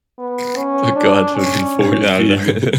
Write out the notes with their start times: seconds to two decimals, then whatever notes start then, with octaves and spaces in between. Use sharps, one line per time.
0.18 B3
0.57 C#4
0.95 D4
1.35 C#4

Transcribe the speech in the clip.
oh Gott, und den Vogel ja, kriegen.